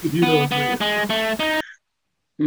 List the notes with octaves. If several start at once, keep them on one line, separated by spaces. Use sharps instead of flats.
B3
B3
G#3
A3
D#4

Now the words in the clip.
you know what I'm saying? So, mm-hmm.